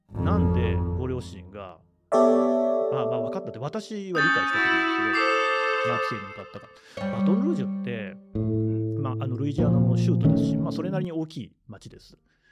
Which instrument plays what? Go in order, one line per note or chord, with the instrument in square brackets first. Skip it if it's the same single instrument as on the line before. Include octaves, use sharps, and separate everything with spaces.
[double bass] G#1 F2
[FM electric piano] B3 G4 A4 C#5 D5 E5
[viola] C#4 [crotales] D#6 G6 A6
[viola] E4 F#4
[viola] A4 C5 [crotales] D6 D#6 C7
[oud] G3 C#5
[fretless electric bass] A2
A#2 F3
D#3 A3 C#4